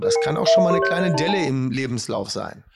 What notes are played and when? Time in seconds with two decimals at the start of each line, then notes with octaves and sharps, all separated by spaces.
0.02 A#4
0.16 G5
0.46 E5
0.70 G4
0.82 C#5
1.00 D5
1.14 D#4
1.28 G#5